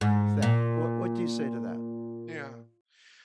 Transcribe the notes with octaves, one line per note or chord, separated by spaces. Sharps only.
G#2
A#2